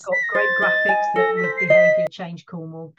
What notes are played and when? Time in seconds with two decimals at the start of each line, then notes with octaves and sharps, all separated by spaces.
0.12 B6
0.23 A#6
0.35 C5 A6
0.62 D#5
0.89 G#5
1.16 A4 A#6
1.37 B6
1.43 C5
1.57 C7
1.68 D#5 C7
1.77 B6